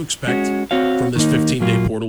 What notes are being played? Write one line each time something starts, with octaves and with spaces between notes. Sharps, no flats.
G#3 C#4 F#4
C4 F#4 C#5 F5
D#3 A#3 D#4
A#2 F#3 A#3 F4